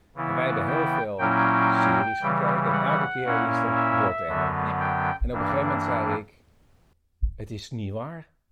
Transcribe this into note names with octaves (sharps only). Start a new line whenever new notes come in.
C#3 E3 B3 E4
G5
A#2 F#3 A#3 C#4 E4 G5
C#3 E3 G3
F#5
A#2 A#3 C#4 E4
E5
F#2 D3 F#3 B3
G5
G2 E3 A#3 D4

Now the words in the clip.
En wij hebben heel veel series gekeken. En elke keer is dat bord er. Ja. En op een gegeven moment zei ik... Het is niet waar,